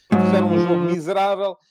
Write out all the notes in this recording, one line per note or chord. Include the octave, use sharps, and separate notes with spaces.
G#2 F#3
F3